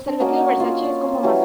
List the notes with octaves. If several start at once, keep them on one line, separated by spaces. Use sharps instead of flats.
D4
A#3 C#4 F#4 D#5
F4 F5
E3 F#3 G3 C#4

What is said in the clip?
sea, el vestido de Versace es como más